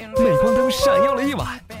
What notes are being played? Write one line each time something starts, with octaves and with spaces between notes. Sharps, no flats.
C5
C#5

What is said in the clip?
镁光灯闪耀了一晚，